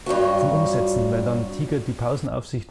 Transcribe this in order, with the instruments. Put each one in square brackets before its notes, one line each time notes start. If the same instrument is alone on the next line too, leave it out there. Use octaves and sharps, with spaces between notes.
[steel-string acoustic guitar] G2 F#3 F4 F#4